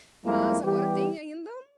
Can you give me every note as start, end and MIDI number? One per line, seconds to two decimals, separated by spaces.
0.25 0.58 41
0.25 0.58 55
0.25 0.58 56
0.25 0.58 58
0.25 0.58 64
0.64 1.11 52
0.64 1.11 55
0.64 1.11 59
0.64 1.11 67